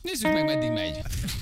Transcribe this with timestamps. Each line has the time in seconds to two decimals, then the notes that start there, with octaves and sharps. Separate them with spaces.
0.25 D#4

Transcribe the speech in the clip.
Nézzük meg, meddig megy.